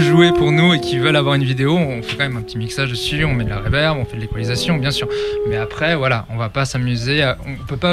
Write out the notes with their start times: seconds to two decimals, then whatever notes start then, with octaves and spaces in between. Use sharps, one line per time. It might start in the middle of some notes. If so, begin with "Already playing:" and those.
Already playing: F4
0.47 C3 F3 G#3 B3 F4
1.11 F#4
1.76 D3 F3 A3
3.04 C3 F3 A3 D4
3.68 G#4
4.32 C3 E3 G3 B3
4.96 G#4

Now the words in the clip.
jouer pour nous et qui veulent avoir une vidéo, on fait quand même un petit mixage dessus, on met de la reverb, on fait de l'équalisation, bien sûr. Mais après, voilà, on va pas s'amuser, on peut pas